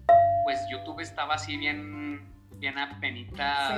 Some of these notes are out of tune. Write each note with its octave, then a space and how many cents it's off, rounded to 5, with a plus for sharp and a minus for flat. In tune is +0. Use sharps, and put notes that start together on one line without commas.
F5 -30